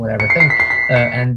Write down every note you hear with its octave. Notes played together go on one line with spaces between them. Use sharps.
C#7
C7
C7
B6
C7
B6
C#7